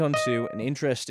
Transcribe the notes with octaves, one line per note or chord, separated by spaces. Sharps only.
D#5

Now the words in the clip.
unto an interest